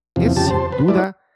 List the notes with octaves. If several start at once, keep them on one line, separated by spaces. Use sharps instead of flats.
E2 C3 F3
F2 C#3 G4 A5
C5
B4
G#3 E4 D5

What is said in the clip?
es sin duda